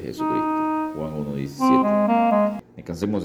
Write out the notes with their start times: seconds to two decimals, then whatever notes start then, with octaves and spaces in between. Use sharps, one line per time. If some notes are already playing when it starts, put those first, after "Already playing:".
0.17 D#4
1.60 C4
1.83 G#3
2.07 A#3
2.31 G#3